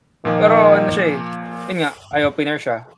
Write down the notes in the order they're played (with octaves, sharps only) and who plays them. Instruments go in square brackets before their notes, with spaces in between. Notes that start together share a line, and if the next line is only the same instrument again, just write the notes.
[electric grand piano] A#2 F3 A#3 [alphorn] D#3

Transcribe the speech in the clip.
Pero ano siya eh, yun nga, eye-opener siya.